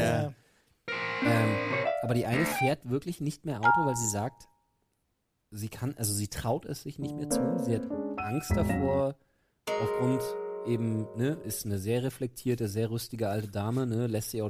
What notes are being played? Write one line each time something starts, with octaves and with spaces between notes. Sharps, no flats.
A#4 C5
C4 D4
C3 C#5
D5 E5 F5
D2
G5 G#5
G#5 A#5 F6
D3
A3 A#3 C4 B4 C#5 D5
G#3 C#4 D4
F#5 E6 D#7
E1 G#2 B6
F2 F#3 C#4 F5 A#6 E7
F#3 G#3 A#4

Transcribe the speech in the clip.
ja. Ähm, aber die eine fährt wirklich nicht mehr Auto, weil sie sagt, sie kann, also sie traut es sich nicht mehr zu. Sie hat Angst davor, aufgrund eben, ne, ist eine sehr reflektierte, sehr rüstige alte Dame, ne, lässt sich auch